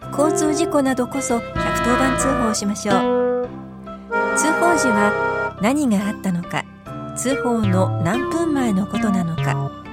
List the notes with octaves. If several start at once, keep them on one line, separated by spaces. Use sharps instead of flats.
F4 G4
C5
A1 E4 F4 D#5
G#4 B4 C#5
B3 D5
B3
C3 G#3 A#4
A#4
A2
F4
A#3
C#3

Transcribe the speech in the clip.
交通事故などこそ110番通報しましょう。通報時は何があったのか通報の何分前のことなのか